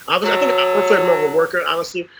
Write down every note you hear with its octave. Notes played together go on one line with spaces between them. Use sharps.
F#3 A4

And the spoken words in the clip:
I was I think Ric more of a worker, honestly.